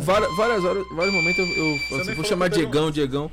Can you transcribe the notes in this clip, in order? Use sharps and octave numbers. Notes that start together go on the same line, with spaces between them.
C6
D7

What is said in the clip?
várias, várias horas, vários momentos eu, eu assim, vou chamar teve um- Diegão, Diegão.